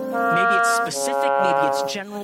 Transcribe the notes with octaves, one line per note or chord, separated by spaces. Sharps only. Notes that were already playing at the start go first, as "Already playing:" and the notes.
A#3
C#3